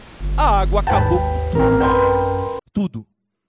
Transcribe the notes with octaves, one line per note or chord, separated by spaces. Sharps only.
G1
G#1 D#2 B4 G5 A5
A1 C4 A#4
F#2 B4 G5 B5 C6